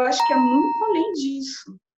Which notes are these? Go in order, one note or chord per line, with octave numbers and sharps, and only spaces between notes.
A#5